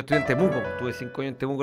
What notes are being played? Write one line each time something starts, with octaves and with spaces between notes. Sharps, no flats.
E1 E5
D5
E2 D3 G3 D5
C#5
F#1 B4